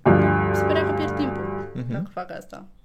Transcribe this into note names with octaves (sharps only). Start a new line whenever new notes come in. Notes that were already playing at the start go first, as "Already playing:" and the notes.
D2 G2 F3